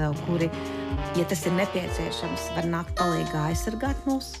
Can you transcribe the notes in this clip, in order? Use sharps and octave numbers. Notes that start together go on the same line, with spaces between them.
C#3 E3 G#3
C#4 G4
D3 G3
F#3 F4 D5
A#2 A4
E5 B5
F4 D#5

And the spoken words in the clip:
kuri, ja tas ir nepieciešams, var nākt palīdzīgā aizsargāt mūs.